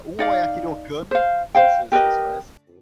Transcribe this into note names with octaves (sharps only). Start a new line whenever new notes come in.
D#4 D5 F5
C5 F5
C5 F5 G5
G4 A#4 B4 D#5